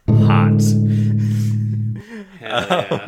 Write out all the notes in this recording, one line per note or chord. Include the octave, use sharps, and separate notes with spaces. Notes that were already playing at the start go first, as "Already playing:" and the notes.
A2 D3 G#3